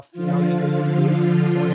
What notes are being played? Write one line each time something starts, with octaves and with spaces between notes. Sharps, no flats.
D3 F3 F4